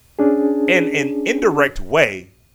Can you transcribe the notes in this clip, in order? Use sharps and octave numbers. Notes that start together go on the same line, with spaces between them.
C#4 D4 G#4